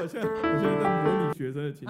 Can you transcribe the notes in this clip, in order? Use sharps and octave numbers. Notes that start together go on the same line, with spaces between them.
A3
E4
D3
G4
A3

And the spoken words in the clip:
我现在我现在在模拟学生的情景。